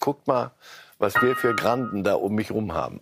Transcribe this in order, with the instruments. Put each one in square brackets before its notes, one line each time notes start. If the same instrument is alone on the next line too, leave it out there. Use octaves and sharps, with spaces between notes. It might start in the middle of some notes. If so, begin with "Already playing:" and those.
[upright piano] D#6 F6 A#6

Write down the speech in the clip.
Guckt mal, was wir für Granden da um mich rum haben.